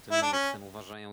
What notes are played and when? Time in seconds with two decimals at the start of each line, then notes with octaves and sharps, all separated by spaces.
0.12 E4
0.22 D4
0.33 C#4